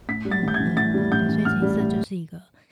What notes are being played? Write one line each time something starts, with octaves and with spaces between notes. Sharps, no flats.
A2 B6
G3
A6
A2 G6
G#6
E3
A2 A6
G3
A2 G6
E3
A2 F6
G3
A2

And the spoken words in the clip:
嗯嗯嗯，对，所以其实这就是一个